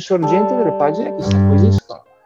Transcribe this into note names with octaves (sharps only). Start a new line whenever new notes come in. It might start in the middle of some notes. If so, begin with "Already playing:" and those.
G3 A4
G2